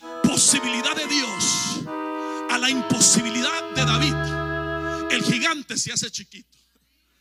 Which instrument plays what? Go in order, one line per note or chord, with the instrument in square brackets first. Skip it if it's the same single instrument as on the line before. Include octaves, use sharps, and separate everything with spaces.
[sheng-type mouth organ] B3 E4 G#5
F4 A4 A#4 C#5 D#5 F#5
A#3 F4 B5 C6 E6
D#4 G4 B4
[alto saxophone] E4 [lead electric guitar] G#4 A#5
[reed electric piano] D2 G5 D#6 [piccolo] G#6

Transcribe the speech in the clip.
posibilidad de Dios a la imposibilidad de David, el gigante se hace chiquito.